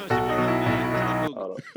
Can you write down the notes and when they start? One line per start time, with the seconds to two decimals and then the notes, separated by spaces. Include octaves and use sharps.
0.10 B1 F#4 A4
0.29 D#4
0.38 B2 F#3
0.48 E4
0.66 B1 E4
0.84 E4
0.93 B2 F#3
1.02 D#4 F#4